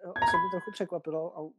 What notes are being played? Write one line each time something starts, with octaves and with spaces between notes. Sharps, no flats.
G#6
A#5
G#6
B5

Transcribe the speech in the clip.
osobně trochu překvapilo, a